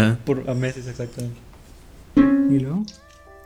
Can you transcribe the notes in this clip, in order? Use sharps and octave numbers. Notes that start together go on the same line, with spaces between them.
C4 C#4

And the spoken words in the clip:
Por, a meses, exactamente. ¿Y luego?